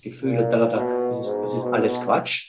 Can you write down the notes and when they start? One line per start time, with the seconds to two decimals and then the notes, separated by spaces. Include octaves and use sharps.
0.21 A#2
0.73 B2
1.23 G#2
1.62 B2